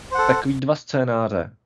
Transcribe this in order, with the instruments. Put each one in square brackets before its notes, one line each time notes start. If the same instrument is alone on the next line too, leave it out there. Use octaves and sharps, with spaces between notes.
[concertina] C5
F#5
A4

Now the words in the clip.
takový dva scénáře.